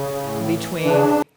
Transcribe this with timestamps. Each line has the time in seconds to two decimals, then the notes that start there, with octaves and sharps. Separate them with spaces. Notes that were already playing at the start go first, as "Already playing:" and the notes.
Already playing: C#3
0.23 A2
0.53 E3
0.84 C#3 D4